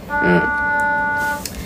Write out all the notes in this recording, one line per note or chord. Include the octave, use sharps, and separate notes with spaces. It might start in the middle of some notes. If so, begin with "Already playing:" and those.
D4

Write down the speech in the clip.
うん。